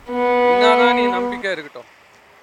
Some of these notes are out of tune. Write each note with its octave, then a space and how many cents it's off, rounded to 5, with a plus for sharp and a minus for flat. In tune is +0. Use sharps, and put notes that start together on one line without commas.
B3 -15